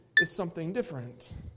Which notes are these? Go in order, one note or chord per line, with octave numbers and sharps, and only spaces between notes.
A6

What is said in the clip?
is something different.